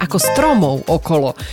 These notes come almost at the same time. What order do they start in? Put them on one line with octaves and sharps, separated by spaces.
D#5 C5 A5